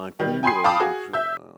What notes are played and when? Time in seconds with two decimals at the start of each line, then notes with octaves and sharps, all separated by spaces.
0.20 D#3 G3
0.43 G5 G#5 B5 C6 D#6 C7
0.64 F5 G5 A5 B5 D6 D#6
0.80 F#4 G#4
1.13 E5 E6 G6